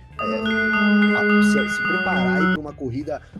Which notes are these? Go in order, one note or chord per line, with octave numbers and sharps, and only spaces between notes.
A3 D#6
F#6 C7
G#3 D#6
F#6 C7
D#6
F#6 C7
F#3 D#6
F#6 C7
E6